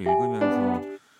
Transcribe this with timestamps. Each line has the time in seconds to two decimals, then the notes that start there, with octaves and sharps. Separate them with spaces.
0.06 G4 E5 G#5
0.41 B3 D4